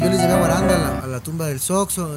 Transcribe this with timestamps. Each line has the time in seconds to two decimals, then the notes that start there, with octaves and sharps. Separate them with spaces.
0.01 B2 E5
0.19 F#5
0.23 E5
0.31 C#2 D5
0.47 C#5
0.61 C#2 C#5
0.69 D5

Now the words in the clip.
yo les llevé a Guaranda a la, a la tumba del Soxo.